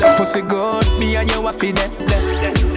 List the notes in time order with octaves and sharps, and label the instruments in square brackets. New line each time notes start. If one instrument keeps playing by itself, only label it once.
[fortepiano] E5 E6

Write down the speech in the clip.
your pussy good, me and you a feed it.